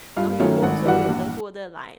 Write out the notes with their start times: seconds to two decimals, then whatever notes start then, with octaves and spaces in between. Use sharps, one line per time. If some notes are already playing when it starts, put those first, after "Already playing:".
0.17 G2 F4 F5
0.40 D#3 F#3 A3 C#4 F4 F5
0.62 G#1 F#5
0.85 G2 E3 G3 F#4 F#5
1.08 A#1